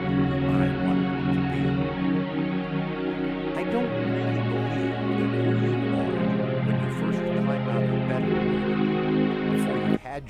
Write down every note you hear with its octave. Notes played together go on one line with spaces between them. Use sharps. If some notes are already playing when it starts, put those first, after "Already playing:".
Already playing: D#2 C#3 F#3 C#4 F#4
D#3 F#3 C#4
A#2 G#3 C#4 F#4
C3 F3 G#3 C4
D#3 G#3 C4 F#4